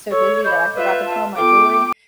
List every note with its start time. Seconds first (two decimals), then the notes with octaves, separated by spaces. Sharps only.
0.11 A4 C#5 C#6 E6
0.44 D#5 B5 D6 G6
0.76 F4 B4 E5
1.06 A5
1.37 B3 F4 A4 G5 D6